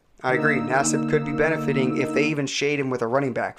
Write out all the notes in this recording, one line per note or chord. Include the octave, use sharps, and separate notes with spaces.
D3 A#3 D#4 E6